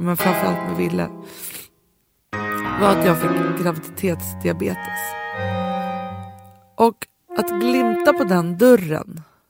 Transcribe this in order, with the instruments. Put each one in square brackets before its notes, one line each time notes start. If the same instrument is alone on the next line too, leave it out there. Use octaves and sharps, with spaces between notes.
[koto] F3 G#3 E4 G4 B4 C5
[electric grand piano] G#2 D#6 A#6
B1 A#5
E3 B3 D#5
D#6 A6
E3 F3 C#4 F#4
[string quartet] F#2
A#4 D#5 G#5
G2 F#3 C5 G5 D#6
[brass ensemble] F4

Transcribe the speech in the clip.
men framförallt med Ville, var att jag fick graviditetsdiabetes. Och att glimta på den dörren